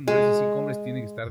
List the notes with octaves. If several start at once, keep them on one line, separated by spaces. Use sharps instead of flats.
G#3